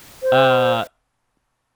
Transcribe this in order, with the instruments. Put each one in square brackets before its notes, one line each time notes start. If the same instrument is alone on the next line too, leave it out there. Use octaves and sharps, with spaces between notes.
[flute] C5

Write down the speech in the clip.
uh,